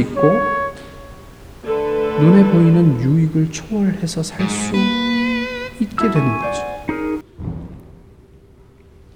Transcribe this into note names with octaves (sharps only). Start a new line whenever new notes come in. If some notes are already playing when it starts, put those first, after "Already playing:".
C#5
D3 A3 A4 B4
G#2
A#3 B4
E4 F#4 A4 E6
G#5 C#6
C5 D5 F#5
C#4 D#4 G#4 A#4